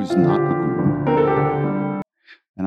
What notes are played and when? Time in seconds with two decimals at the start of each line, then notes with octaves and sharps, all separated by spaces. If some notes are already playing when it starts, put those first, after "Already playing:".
Already playing: C4
0.10 F4
0.21 D3
0.29 G4
0.49 F3
0.78 D2
1.07 C4 A#4
1.17 A4
1.27 G4
1.36 D3 A4
1.64 G3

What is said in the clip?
is not a guru, and